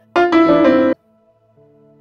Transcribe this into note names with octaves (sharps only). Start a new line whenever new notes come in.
F4
E4
D4
C4